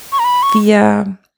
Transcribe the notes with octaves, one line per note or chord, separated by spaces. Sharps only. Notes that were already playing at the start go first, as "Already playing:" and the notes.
C#6
A#5
B5
C#6